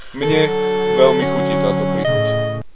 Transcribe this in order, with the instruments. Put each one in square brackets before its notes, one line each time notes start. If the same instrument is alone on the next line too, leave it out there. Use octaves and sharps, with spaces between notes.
[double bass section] D3 F#3 [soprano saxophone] A4
[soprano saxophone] C#4
[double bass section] A2 C#3 [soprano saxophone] D#5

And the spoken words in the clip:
mne veľmi chutí táto príchuť.